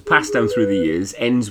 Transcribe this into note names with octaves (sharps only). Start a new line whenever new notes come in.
G#4
D#4
G#4
G#4
B4